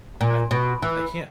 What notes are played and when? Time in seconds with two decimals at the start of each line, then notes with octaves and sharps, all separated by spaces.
0.21 A#2
0.51 B2
0.82 E3